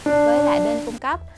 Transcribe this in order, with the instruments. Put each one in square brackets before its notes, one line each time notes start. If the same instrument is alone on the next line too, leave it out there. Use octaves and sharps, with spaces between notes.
[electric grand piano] D4